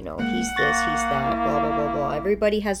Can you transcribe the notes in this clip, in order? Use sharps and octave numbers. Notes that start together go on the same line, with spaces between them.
G#3 A#3 F#5
A#3 C#6 A6 A#6
E4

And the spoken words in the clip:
know, he's this, he's that, blah, blah, blah, blah. Everybody has